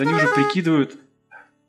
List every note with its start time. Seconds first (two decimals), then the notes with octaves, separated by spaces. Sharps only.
0.05 A#4
0.12 G#4
0.18 D#5
0.25 B4
0.32 G#4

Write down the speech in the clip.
Они уже прикидывают,